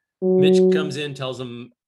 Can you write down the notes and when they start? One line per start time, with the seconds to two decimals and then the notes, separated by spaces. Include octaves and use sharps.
0.22 F#3